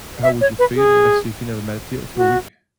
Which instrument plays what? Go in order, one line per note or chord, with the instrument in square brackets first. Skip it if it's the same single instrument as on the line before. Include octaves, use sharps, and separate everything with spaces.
[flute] E5
C#5
B4
G#4
F#4